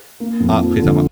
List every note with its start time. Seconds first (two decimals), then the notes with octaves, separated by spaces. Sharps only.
0.20 A#3
0.40 F2
0.59 F3
0.79 D3